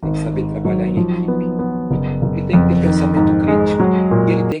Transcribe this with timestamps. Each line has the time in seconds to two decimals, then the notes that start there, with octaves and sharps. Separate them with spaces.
0.03 G#1
0.33 G#2
0.65 F#3
0.97 F3
1.28 B3
1.59 B3
1.91 F#1
2.22 F#1
2.53 F2
2.85 D#3
3.16 G#2
3.48 G#3
3.80 F#3
4.11 A#2